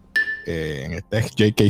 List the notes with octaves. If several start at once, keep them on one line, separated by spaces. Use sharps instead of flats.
A6